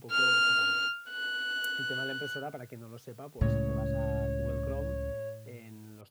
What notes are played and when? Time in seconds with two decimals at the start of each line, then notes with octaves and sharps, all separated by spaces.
0.11 F6
1.11 F#6
3.41 C#2 A2 C#5